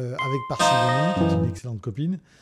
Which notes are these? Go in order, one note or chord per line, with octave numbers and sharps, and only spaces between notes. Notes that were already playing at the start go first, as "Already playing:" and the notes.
C6
F3 D#4 C5
D#5
F#2 E3